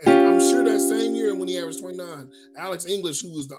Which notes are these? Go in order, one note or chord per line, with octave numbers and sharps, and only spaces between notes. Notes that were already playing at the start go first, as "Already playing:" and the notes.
C#4 F4 G4